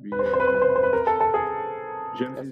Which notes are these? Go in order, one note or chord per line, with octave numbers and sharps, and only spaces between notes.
B4
C5
B4
C5
B4
C5
B4
C5
B4
C5
B4
A#4
A4
A4
G#4